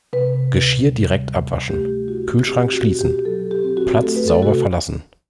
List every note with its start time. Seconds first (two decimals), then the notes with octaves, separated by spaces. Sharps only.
0.13 C3 B4
0.52 D2
0.91 G3
1.30 D2
1.69 A3 G4
2.08 E4 F#4
2.47 C4 G4
2.73 F#4
2.86 B2
2.99 G4
3.25 F#3 A4
3.51 G4
3.64 C4
3.77 F#4
4.03 A3 A4
4.16 B4
4.28 A4
4.42 C3 F#4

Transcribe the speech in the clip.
Geschirr direkt abwaschen. Kühlschrank schließen. Platz sauber verlassen.